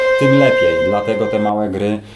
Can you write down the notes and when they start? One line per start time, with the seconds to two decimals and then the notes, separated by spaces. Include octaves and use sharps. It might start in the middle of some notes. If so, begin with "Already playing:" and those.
Already playing: C5
0.82 C5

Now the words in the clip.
tym lepiej. Dlatego te małe gry